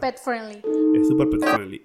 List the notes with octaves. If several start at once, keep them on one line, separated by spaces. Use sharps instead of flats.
D#4 A4
C#4 G4 D5 D#6